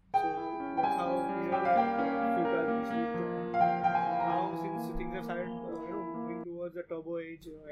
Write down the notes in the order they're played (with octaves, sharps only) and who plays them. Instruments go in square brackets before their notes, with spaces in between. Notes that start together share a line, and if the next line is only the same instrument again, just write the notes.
[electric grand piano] G#4 [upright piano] G5
[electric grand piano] E4
C#4
[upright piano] G5
[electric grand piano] G3 [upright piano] G#5
[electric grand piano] C#4
G3
[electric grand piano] G4 [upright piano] G5
[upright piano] F5
[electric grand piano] A#3 [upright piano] G5
[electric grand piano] C#4
A#3
A#4
A#3
A#3
F3
F3
[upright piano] F5
[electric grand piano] F3 [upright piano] G5
[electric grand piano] F3 [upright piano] G5
[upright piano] G#5
[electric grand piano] E4
[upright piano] A#5
[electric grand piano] E3 [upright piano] G#5
[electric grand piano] E3
A#3
A#3
A#3
A#3
E4
E4
A#3